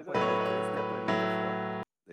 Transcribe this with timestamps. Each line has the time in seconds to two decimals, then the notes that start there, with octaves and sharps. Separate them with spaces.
0.14 A2 F#3 A3 B4
0.21 C#5
0.28 B4
0.41 B4
0.46 C#5
0.77 B4
1.08 A2 F#3 A3 E4